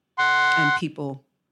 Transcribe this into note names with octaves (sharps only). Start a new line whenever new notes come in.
F#5 C6